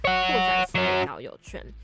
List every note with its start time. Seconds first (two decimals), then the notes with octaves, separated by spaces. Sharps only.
0.05 C#5 F#5
0.75 F#3 C#4